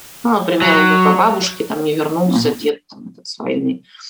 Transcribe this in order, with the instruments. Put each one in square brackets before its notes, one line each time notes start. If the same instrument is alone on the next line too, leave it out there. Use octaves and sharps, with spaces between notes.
[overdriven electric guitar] F#3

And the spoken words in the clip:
Ну, например, у прабабушки там не вернулся дед там, этот с войны.